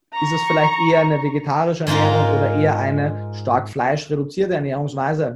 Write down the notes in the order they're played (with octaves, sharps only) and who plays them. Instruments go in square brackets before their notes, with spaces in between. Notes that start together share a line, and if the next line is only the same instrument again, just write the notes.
[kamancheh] A#5 C#6
[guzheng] G#2 G#3 D#4 F4 A#4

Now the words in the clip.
ist es vielleicht eher eine vegetarische Ernährung oder eher eine stark fleischreduzierte Ernährungsweise.